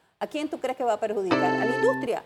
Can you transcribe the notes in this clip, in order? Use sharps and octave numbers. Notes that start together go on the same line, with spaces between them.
C3 D#4 E4 A4 D5 A5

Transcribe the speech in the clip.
¿A quién tú crees que va a perjudicar? ¿A la industria?